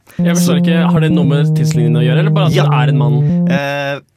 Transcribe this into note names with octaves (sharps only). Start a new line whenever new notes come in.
F3
D#3
F3
D#3
D#3
D3
F3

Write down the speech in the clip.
Jeg forstår ikke, Har det noe med tidslinjen å gjøre, eller bare at Ja. hun er en mann? Eh,